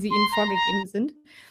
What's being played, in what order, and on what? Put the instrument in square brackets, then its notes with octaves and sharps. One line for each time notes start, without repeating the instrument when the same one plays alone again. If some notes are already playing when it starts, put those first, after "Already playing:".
[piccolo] C6
A#5
A#5